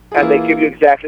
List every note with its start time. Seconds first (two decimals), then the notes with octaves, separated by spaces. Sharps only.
0.12 G#4
0.14 F4
0.17 E4
0.20 E3
0.23 A#3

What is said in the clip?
and they give you exactly